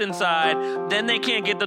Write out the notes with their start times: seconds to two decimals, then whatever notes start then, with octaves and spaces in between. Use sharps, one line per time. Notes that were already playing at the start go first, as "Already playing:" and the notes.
0.09 F3
0.42 C4 G4
0.75 F3
1.09 C4 G4
1.43 F3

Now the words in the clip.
inside, then they can't get the